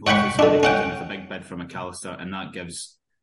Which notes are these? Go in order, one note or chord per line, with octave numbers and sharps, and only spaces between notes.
C#5 F#5 G5 B5 C#6
D3 D4
C#4 F#5 G5